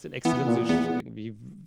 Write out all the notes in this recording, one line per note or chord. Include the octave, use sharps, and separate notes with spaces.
E3 B3
A#2
E2 B3